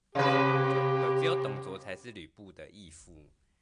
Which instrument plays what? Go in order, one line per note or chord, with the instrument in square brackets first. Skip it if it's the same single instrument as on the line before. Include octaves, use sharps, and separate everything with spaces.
[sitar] C3 B4 [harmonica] G4